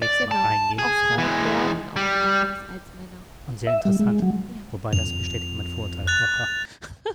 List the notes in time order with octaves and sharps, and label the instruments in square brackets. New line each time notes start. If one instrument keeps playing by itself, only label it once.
[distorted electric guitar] D5
A5
G#4
E3 G#3
G3
[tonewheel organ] E5
G3
G#3
F#3
[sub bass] F2 [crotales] F7
[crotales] F#6 A6 F7